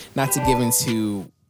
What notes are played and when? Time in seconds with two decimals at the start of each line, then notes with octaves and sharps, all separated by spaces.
0.18 B4
0.28 G4
0.37 D4
0.47 B4